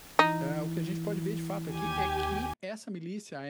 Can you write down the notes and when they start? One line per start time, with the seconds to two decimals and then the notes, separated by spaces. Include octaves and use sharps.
0.19 E3 D#4
1.73 D#2 G4 G#5